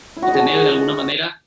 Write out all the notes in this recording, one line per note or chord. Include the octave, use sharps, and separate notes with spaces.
E4
F#4
D#5
G#4
A5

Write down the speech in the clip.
tener de alguna manera?